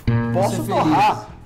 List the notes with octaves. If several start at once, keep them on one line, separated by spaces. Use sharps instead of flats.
A#2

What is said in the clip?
Vou Posso torrar. feliz.